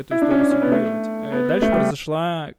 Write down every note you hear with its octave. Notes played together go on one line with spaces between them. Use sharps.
E4
D4
C#4
D4
C#4
B3
A3
B3
A3
G3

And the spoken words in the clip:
эту историю срегулировать. Э, дальше произошла